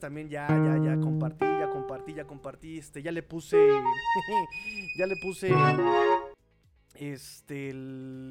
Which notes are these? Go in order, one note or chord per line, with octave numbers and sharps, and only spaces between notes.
D#3
G4
G#4
A#5
D#7
B2 D3 F#4 C#6 E7
F4 G#4 C#5 A#5